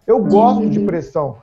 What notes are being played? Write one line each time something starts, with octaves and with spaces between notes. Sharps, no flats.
G#3 D4